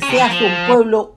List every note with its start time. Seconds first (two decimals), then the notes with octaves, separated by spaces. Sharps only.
0.02 C#4
0.09 C3
0.16 E3
0.23 A#3
0.30 F3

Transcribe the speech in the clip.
seas un pueblo